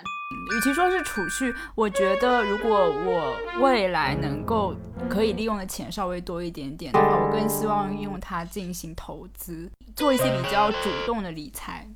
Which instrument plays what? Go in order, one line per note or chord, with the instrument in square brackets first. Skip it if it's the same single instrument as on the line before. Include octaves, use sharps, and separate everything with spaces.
[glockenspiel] D6 D#7
D6 F#6 G6 A6 D7
G6
[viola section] C#5
B4
G#4
A#4
F4
[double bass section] C2 C#3 G3 G#3
F2 A2
E2 F3 A#3 B3
[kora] D3 G3 G#3
[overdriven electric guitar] B4 B5
[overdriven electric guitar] C3 [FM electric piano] C5 D#5 G5
[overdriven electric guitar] G#4 C#5 [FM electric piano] G5 F#6
[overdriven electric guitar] A4 C5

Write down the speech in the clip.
与其说是储蓄，我觉得如果我未来能够可以利用的钱稍微多一点点的话，我更希望用它进行投资，做一些比较主动的理财。